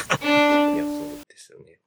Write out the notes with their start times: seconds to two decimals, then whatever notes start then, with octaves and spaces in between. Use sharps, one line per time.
0.22 D4